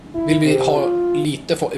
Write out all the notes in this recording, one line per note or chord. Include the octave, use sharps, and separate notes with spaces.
E4
C3
F4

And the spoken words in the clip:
Vill vi ha lite folk?